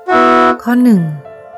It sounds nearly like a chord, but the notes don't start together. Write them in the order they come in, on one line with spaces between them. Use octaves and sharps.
F#4 E4 B3